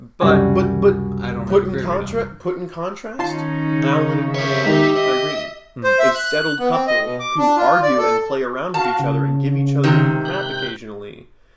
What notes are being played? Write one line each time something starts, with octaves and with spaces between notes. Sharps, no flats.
C#2 F#2 C3 G3 F#4 G#5
D#3 C#4 D#4 F4 A5 C6
C#3
A#4 C#5 E5
D#3 G#3 D#4 G4
D#5
C5
E5
F#6
B3
C4
D#5
B2
D6
D4
F4
D5
A4
F#4 F5 A5
C#3
G#2 C3 D#3
F#6 G6